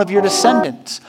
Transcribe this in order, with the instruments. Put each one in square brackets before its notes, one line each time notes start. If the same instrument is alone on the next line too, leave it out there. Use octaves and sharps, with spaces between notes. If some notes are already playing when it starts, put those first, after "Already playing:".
[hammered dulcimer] G2 F#3 G4
F#4
F#3 D#4